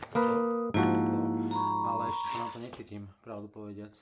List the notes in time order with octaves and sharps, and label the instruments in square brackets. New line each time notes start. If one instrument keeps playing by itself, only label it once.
[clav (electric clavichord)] A#3 A#4 B4 [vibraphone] D#6
[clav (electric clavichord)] G#2 F3 F#4 [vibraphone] A#3 E4
[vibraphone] A#5 B5 C#6